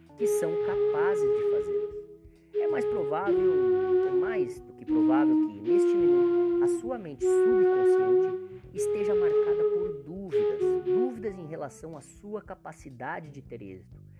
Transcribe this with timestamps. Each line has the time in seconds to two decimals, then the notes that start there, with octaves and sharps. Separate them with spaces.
0.20 G#4
2.55 G#4
3.26 F4
3.33 F#4
4.88 D#4
5.66 F4
7.21 F#4
8.77 G#4
10.33 G#4
10.60 F#4
10.85 F#4